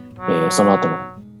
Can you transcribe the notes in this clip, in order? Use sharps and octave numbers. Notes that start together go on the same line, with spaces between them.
F#3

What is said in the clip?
えーその後の、